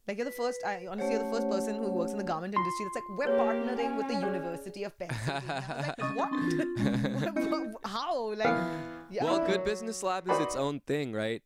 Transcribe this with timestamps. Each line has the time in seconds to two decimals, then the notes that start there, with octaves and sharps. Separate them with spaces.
0.22 B4
0.98 A3 C#4 G4 C5 C#5 F#5
2.56 F4 C6
3.25 A#3 G4 G#4 B4 C#5
3.79 C#4 G#5
4.23 G#4 C5 D5
6.00 C#4 D#5 C#6 D#6 A6 D#7
6.31 C4 D4 C6 A6
6.48 F4
6.79 G#3 C#4
7.36 C#4 E4 D#5 E6 G6 C#7
8.44 E3 B3 F5
9.27 D4 E4
9.49 F#3
10.29 D#4 F#4 B4 C5 D5 B5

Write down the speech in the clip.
like you're the first i honestly you're the first person who works in the garment industry that's like we're partnering with the university of pennsylvania like what how like yeah Well, Good Business Lab is its own thing, right?